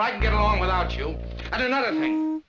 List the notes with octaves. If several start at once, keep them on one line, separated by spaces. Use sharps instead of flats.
A#1
D#4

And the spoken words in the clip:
I can get along without you. And another thing,